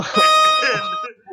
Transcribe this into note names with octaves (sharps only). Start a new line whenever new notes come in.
D#5